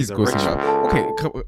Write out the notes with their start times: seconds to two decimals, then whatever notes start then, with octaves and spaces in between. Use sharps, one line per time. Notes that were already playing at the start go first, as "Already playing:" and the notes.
0.24 C#2
0.63 A4 A5